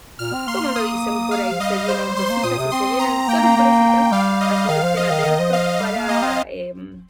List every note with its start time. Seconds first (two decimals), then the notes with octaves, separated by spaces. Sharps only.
0.19 A#2 F6
0.33 C4
0.47 A#3 C6
0.75 D#6
1.31 F5
1.51 F3
1.60 G3 D#5
1.88 C5
2.16 G3 C6
2.29 A#3
2.43 A#2 D#6
2.58 C3
2.72 C4 C6
2.99 A#5
3.28 A#3 G5
3.42 A#3
3.56 A#3
4.12 G3 F5
4.41 D#5
4.69 D#3 F5
4.83 F3
4.97 F3 D#5
5.10 D#3
5.25 D#3 D#5
5.39 F3
5.53 F5
5.80 G3
5.95 A#3
6.09 A#3 D#5
6.22 C4